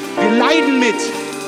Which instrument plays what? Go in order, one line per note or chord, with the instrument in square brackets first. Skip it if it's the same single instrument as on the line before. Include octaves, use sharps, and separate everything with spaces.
[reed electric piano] D4 F4 [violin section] A#4